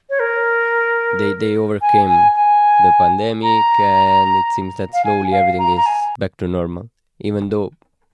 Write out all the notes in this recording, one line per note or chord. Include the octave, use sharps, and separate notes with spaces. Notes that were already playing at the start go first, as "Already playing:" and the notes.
C#5
A#4
G#5
G#5
G#5
A#5
F5
G#5
F5
A#5
A#5
G#5